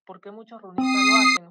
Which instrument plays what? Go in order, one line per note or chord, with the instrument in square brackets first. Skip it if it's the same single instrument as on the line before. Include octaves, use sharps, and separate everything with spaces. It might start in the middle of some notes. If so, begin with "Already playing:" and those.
[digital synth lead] C4 [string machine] D#6 C7